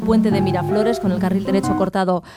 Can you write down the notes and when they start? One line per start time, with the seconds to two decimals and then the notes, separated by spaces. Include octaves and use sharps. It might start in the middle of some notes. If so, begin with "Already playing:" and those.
0.02 F#3 A3
0.31 G#2 D3 F4 G5 G#5
0.69 F#4 G4 E5 F5
1.05 A2 F#3 G#3
1.45 G3 C4 C5
1.63 G2 C3 B3 D#4 F#5 C6